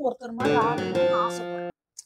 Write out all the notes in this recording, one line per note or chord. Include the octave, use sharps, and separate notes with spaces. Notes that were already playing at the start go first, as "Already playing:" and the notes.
B2
D3
D#3
F#3
F3